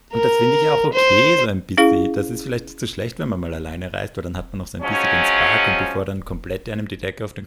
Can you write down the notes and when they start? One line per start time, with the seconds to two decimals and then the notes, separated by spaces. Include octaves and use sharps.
0.13 A#4
0.93 C5
1.77 C#4 E4 G#4 F5
4.81 F3 F#3 G#3 C#4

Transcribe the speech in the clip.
Und das finde ich ja auch okay, so ein bisschen. Das ist vielleicht nicht so schlecht, wenn man mal alleine reist, weil dann hat man noch so ein bisschen den Spark und bevor dann komplett einem die Decke auf den